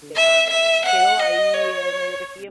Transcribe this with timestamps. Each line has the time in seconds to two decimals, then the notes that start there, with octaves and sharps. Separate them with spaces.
0.16 E5
0.50 E5
0.85 F#5
1.19 D#5
1.54 C#5